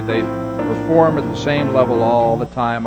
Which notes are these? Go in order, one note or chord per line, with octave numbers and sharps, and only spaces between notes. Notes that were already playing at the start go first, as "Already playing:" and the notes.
Already playing: A2
F3 C4 E4
F3
A2
F3 A#3 D4
A2
A2
F2 A#3 D4
C3
F2
A2 A3 C4
F3 A3
A#3
F3 A3 C4
F3
D3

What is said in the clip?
they, perform at the same level all the time,